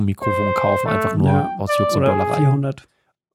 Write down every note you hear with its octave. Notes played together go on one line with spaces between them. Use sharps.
C5
A3
G5
D5
G#4